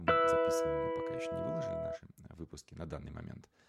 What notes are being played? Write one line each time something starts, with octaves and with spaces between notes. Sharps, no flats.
E4 B4 E6